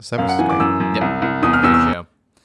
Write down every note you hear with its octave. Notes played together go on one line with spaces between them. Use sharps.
F#2 F5
F#5
E3 G#5
D6
F#2 E6
F#2
C2
C2
E2 D#6
F6
E2 E6
E6